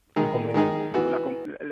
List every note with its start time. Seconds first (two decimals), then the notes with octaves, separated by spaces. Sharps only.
0.16 D#3 G#3 D#4 G#4
0.54 D#3 G#3 D#4 G#4
0.94 E3 B3 F#4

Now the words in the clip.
La comunidad, la el,